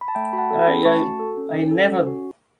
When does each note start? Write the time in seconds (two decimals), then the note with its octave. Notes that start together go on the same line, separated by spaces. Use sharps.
0.01 B5
0.08 A5
0.15 A3 E5 G5
0.33 F#4 B5
0.38 F#5 A5
0.51 A4
0.61 G5 B5
0.68 C#4
0.85 A3 A5 C#6
1.02 F#4
1.20 A4
1.37 C#4
1.54 C#4
1.71 A4
1.89 C#4
2.07 F#4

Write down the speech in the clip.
I I I never